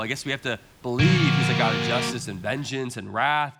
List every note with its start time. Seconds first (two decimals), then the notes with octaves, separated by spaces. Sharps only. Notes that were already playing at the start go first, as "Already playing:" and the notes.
0.99 A#2 D3 F3 A#3 F#4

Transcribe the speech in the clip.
I guess we have to believe he's a God of justice and vengeance and wrath,